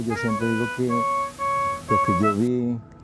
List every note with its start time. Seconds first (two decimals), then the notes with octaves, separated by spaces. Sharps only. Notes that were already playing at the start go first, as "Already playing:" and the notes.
0.10 G#4
0.15 A#4
0.28 C#5
0.40 B4
0.90 C#5
1.40 C#5
1.89 C#5
2.06 C#5
2.23 E5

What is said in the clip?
yo siempre digo que lo que yo vi